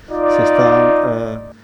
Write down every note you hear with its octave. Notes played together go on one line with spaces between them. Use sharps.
D#4 F4 D5